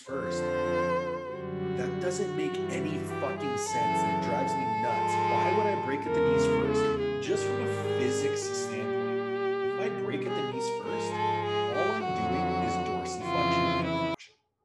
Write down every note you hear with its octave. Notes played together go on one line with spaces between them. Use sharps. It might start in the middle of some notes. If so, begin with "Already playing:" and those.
F2 D3 F3 C5
F#2 D3 G3 F#4
G2 E3 G3
G4
G#4
F#2 C#3 E3 A4
A4
G#2 F3 G#3
E2 C#3 E3 G#3 A#4
A4
G#4
G#2 D#3 G3 G4
G#4
A#2 G3 G4
B2 G3
G#4
A#4
G#2 F3 G#3 A#4
A4
G#4
G4
F2 D3 F#3 F#4
F2 C#3 E3 F4
E4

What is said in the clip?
first. That doesn't make any fucking sense and it drives me nuts. Why would I break at the knees first? Just from a physics standpoint, if I break at the knees first, all I'm doing is dorsiflexion and hip flexion.